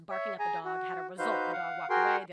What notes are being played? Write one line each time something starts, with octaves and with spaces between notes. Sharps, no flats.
C#5 E5
G#4 G#5 A#5
F#4
D#4 F#4 B4 C5 F5 G6
F5 F#5
F#4 G#4 A#4 G5 C6